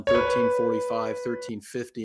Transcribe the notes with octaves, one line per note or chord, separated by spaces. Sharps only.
C#5
B4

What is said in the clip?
1345, 1350